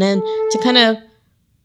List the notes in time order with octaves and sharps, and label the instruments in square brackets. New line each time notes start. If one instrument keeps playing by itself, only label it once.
[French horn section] A4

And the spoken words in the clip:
then to kind of